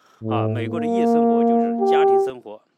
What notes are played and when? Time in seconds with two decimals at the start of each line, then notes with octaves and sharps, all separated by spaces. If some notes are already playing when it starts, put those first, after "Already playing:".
0.23 A2
0.66 A#3
1.80 G4